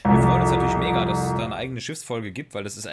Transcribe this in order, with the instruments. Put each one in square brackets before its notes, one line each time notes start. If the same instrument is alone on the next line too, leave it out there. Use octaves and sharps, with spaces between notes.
[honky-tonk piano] C2 F2